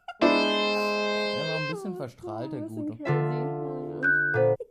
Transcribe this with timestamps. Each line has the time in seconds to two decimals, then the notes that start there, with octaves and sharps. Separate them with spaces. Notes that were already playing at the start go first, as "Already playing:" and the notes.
0.22 G#3 B3 D4 E4 C5
3.05 D3 F4 E5
4.03 F#6 G6
4.34 A#2 B3 A4 C5